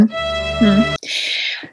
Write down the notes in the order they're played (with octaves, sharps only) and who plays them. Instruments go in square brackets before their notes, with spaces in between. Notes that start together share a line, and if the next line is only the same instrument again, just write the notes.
[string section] D2 D3 G3 E5